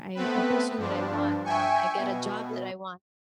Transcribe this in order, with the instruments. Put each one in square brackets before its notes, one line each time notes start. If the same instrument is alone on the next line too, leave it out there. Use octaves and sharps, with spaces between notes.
[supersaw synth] A3 B3 C4 B4
G2 F3 D4
E5 G5 G#5 C#6
B2